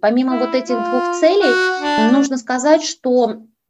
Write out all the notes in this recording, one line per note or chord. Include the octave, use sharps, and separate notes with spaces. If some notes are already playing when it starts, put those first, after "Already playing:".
E4
F4
F#4
D4